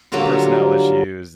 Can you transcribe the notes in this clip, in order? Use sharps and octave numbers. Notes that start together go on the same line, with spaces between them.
D3 F#3 G3 A#3 F4 F#4